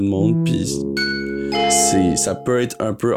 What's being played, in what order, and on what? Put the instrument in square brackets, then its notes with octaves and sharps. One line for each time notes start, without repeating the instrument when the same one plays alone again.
[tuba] E3
C#2
[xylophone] F#6 C#7
A4 F5 G#5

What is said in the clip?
de monde. Puis c'est ça peut être un peu